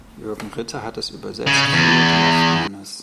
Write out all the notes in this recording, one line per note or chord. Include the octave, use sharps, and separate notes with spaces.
C#3
E2